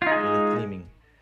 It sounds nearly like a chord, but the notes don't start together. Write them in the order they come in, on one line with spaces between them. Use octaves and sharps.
F4 D#4 G#4 G#3